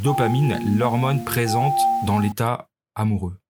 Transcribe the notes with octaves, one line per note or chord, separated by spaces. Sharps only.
G5
F4 G#5
A#3
A#3 F5
F4
F4 G5
G5
A#3 G5
A#3 G#5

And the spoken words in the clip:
dopamine, l'hormone présente dans l'état amoureux.